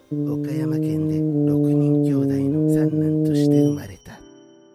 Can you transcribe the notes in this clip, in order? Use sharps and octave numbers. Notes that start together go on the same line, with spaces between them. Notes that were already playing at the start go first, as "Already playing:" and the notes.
D3
D#3
D3
C#3
D#3
D#3
D3